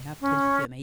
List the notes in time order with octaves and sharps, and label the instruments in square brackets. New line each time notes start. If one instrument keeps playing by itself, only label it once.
[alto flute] C#4